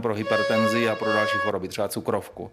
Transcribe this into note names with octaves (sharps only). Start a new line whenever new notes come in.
C#5
C#5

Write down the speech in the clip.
pro hypertenzi a pro další choroby, třeba cukrovku.